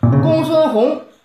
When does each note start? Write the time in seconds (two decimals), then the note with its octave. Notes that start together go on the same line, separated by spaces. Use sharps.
0.03 A#2
0.12 C#3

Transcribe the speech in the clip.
公孙弘